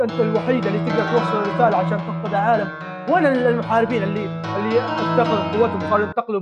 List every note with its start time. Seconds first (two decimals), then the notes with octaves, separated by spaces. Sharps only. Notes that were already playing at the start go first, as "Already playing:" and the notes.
Already playing: A2 G4
0.09 E3
0.35 E2
0.62 E2
0.87 D#3 A4
0.98 G4
1.07 F#4
1.17 F#3 E4
1.45 E2
1.71 E2
1.99 E2
2.25 E2
2.54 D#3
2.81 F#3
3.08 E2
3.34 E2
3.62 A2
3.90 E3
4.16 E3
4.44 A2 F#4
4.70 A2 E4
4.88 D#4
4.98 E3 E4
5.24 F#2 D#4
5.53 F#2
5.80 D#3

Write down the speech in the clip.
أنت الوحيد اللي تقدر توصل الرسالة عشان تنقذ العالم. وين المحاربين اللي اللي استيقظت قوتهم وصاروا ينتقلوا